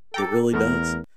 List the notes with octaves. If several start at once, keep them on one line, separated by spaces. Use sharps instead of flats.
A4 G5 A#5 D6
E2 A3 B3 A#4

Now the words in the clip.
It really does.